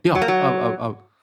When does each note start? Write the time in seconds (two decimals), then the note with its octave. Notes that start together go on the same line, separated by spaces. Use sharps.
0.15 F#3
0.22 A#3
0.28 F#3